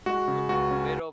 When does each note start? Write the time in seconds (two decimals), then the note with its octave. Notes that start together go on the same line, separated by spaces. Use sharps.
0.06 G#3 F#4
0.28 C#3
0.49 C#2 F#4
0.71 C#4